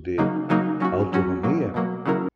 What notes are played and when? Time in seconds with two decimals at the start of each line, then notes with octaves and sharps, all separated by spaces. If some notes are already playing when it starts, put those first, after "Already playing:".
0.18 C#3 F#3 A#3 D#4
0.49 C#3 F#3 A#3 D#4
0.80 F#3 C#4 F#4
1.12 F#3 C#4 F#4
1.43 B2 F#3 A#3
1.74 B2 F#3 A#3
2.06 C#3 F#3 C#4 E4 A#4